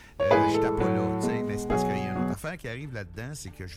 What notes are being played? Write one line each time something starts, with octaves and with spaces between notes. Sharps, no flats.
C#5
A2 E3 G#3 G#4 B4
A4
A2 F#3
B2 G#3
B2 F#3 G#4
B2 F#3